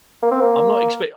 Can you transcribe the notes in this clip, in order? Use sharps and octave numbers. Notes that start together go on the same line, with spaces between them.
A#3
C4
A#3